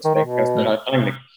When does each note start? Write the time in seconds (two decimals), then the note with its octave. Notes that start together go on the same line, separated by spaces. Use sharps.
0.05 D#3
0.15 D#3
0.25 B2